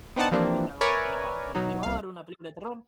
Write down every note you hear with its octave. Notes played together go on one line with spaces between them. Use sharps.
B3 C4 D4 D#4 F#5 A5
E3 F3 G3 A#3 C4 D4
A#4 B4 C#5 D5 E5 G#5
B2 F#3 D#4
C2 F5